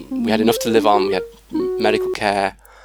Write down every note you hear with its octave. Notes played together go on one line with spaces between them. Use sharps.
C4
A#3
A3
A#3
A4
C5
A#4
D4
F#4
G4
A#4
D#4
F#4